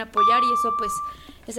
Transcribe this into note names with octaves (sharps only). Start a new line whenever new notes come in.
D6